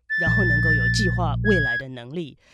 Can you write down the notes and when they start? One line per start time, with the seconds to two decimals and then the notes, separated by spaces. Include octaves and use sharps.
0.09 A6
0.27 A#1
1.44 G#6